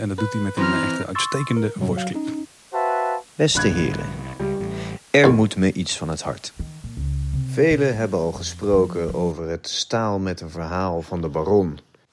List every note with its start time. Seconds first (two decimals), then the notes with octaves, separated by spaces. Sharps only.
0.18 B4
0.57 E3 C4 B4 C5 D#5 A#5 F6
1.15 C6 C#6 E6 A6
1.57 A#4
1.79 G#2 C3 F#3 G3
1.96 F#3 F5
2.14 C#4 D#4
2.73 F#4 B4 C5 E5 F5 A5
3.55 A#1 G2 D3 B5 F#6 G#6
4.18 C2
4.39 C#2 G3
4.60 A1
5.24 A1 D#2
6.59 D#3
6.84 A#2
6.97 C#2
7.33 C3
7.70 B2
7.94 G3
8.35 F2
8.73 F3
9.09 F3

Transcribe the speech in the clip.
En dat doet hij met een echte uitstekende voice clip. Beste heren, er moet me iets van het hart. Velen hebben al gesproken over het staal met een verhaal van de baron.